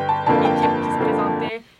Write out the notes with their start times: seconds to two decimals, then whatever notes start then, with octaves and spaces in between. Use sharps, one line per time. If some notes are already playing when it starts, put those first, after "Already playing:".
Already playing: G1 G5
0.09 A5
0.26 F2 D3 F3 A#3 A5
0.45 G5
0.63 G1 A5
0.99 F2 D3 F3 A#3